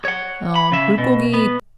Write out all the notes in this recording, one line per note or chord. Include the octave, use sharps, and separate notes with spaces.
C#5 F#5
B5
C#3 E5
B2
B3